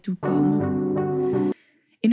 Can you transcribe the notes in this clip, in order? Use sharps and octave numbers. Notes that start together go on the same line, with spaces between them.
D3 G3 D4 F#4 A4
G2 D3 G3 C4 F#4
D3 G3 C4 F#4
C3 G3 D4 F#4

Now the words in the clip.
toe komen. In